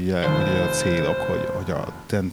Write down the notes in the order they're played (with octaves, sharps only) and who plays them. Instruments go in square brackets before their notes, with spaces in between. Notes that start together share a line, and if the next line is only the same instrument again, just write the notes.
[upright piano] F1 D#2 [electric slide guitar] C5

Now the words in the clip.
ugye, hogy ugye a célok, hogy, hogy a ten,